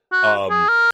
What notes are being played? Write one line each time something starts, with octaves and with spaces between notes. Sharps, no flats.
F#4
G#4
A#4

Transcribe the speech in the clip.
um,